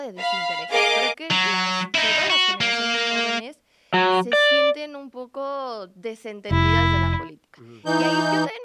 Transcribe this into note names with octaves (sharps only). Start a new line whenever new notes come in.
F5 B5
G#4 A#4 D#5 F5 D6
F#3
D#4 E4
F#4
A#3
F#3
D5
F1 E4
E3 D#4 G6